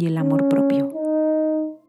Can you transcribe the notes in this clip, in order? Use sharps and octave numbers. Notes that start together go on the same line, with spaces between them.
C#4
D#4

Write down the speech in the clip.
y el amor propio.